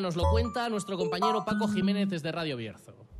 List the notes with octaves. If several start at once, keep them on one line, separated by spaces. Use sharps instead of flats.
E2 C#5 A5 B5
D6
A4
F5 F#5 B5 C6 D6 E6
G#3 F#6
G3